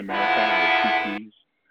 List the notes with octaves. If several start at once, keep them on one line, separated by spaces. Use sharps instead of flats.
E2 D3 F3 B3 E4